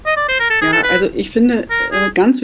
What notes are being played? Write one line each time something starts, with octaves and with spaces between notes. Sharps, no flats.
D#5
D5
C5
A#4
A4
G#4
A4
B4
A#4
G#4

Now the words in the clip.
Ja, also ich finde ganz